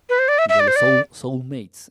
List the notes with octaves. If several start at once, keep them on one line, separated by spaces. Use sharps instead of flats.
B4
C5
D5
E5
E5
D5
C5
D5